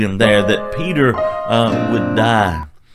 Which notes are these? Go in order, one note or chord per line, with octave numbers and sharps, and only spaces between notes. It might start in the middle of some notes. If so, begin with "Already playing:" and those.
G#3 C5 D5
D#5 F5 C6
A#2 C4 D4
B5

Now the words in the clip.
him there that Peter uh, would die.